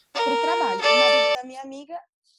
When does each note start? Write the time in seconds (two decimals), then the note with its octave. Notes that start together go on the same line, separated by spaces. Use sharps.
0.15 A#4
0.81 A4 D5